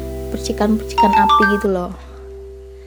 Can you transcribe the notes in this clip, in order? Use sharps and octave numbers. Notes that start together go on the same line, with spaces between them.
A#5
A5
D6
G6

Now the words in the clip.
percikan-percikan api gitu loh.